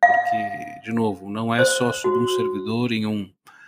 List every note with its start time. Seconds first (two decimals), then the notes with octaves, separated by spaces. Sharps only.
0.03 F5
1.59 C5
2.04 F#4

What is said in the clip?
Porque, de novo, não é só subir um servidor em um,